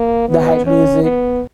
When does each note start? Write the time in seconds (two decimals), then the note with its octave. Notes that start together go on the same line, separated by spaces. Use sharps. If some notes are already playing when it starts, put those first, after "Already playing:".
Already playing: A#3
0.28 B3
0.66 C#4
1.03 B3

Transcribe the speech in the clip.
the hype music.